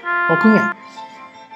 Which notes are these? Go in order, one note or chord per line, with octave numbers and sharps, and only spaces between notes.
F4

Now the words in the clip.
好看眼。